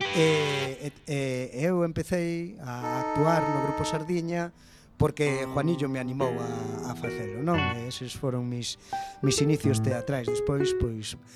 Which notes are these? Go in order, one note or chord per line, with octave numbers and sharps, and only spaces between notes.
G4 B4
D#4 A4
C3
E2 G4 G#4
F#4 A#4
F#2 F#3 D4 F#4
G5
G4
A4
A2
C5
G#4
F#4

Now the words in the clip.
E, e, e eu empecé a actuar no grupo Sardiña porque Juanillo me animou a, a facelo, non? E eses foron mis, mis inicios teatrais. Despois, pois,